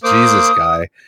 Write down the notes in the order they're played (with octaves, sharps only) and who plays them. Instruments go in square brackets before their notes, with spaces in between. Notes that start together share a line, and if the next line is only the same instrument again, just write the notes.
[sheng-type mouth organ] A#3 C5 D6 [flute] D#6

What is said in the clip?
Jesus guy.